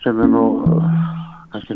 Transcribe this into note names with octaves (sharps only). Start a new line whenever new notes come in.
A#3 C#4
E3